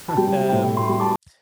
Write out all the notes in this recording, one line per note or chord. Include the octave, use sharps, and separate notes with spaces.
A5
G3 G5
G5
A2 E5
G5 C6
G3 C6
A5 D6